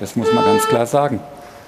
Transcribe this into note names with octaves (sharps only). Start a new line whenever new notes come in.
A4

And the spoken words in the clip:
Das muss man ganz klar sagen.